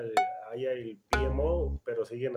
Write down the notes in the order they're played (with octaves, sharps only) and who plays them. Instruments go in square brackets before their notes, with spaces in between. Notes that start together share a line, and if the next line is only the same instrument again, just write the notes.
[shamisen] F#5
[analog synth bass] C#2 [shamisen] G#3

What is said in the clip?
el PMO, pero siguen